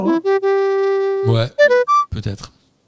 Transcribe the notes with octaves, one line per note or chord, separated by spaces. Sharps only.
E4
G4
G4
D5
B4
D6